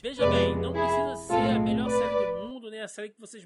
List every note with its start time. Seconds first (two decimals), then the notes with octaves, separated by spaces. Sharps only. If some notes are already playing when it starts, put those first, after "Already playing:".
0.20 F2 C3 F3 G#3 B3 B4 D5
0.75 E4 G#4
1.30 B1 A2 G#3 C4 F4 A4
1.86 B4 D5